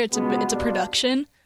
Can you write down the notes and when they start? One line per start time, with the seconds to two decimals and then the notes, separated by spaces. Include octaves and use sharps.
0.11 C#2 B2 G#3 B3
0.47 B2 G3 B3 D4 F4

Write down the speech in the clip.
It's a it's a production,